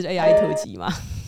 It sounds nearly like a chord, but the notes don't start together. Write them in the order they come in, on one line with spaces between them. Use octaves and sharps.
A#5 D#5 G#4 D5